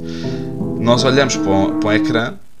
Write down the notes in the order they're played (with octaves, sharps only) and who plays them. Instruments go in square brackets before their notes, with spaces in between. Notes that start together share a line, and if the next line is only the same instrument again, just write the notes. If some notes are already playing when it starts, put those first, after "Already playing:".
Already playing: [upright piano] E2
C3
E2
A3
D#3
D#3